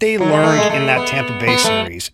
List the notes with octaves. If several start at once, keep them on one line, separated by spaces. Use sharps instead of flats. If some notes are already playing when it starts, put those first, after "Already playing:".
F#3
G#3
A3
G#3
A3
B3
B3
A3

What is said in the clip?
they learned in that Tampa Bay series,